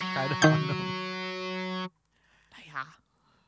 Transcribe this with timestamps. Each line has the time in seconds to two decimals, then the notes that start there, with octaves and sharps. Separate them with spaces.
0.02 F#3
0.42 D#3 G6